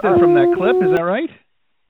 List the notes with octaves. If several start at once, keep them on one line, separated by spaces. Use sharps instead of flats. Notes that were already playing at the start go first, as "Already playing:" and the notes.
F4
F#4